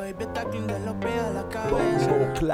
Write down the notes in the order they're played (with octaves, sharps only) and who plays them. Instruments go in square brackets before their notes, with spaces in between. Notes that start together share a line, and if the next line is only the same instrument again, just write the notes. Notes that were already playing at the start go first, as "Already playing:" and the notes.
Already playing: [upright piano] C#5
[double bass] F2
[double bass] G#2 [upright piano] C5
[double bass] G2
[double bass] E2 [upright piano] A#4
[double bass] F2
[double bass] C#3 [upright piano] G#4
[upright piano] F4
[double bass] C3 [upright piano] G4
[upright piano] G#4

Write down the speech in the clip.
baby está clean de los pies a la cabeza.